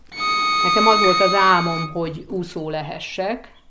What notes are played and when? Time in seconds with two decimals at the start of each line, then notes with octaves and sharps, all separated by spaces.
0.16 D#6 C#7